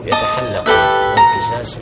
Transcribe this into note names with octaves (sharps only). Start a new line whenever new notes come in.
D#5 A5 D#6
G4 A4 B4 E5
A#5